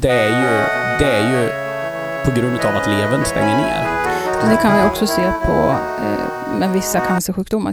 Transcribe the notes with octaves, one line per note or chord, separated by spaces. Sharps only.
B2 D#5 F#5
B2
C#4
A3
B2
B2
C#4
A3
C#3 C#5 E5
C#3
A3
E3
C#3
C#3
A3
E3
G#2 B4 D#5
C#4
A3
E3
G#2 C#5 E5
C#4
G#5 B5
A3
E3 E5 G#5
E2 G#4 B4
E2
F#4 A4
F#3
D#4 F#4
D#3
E2 E4
E2 E4 G#4
F#3
D#3
D#2 E4
A3
F#3 E4
D#3
D#2 D#4 F#4
A3
F#3
D#3
B2
B2
B3
G#3
B2 D#4 F#4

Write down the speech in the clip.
det är ju, det är ju på grund av att levern stänger ner. det kan vi också se på eh, med vissa cancersjukdomar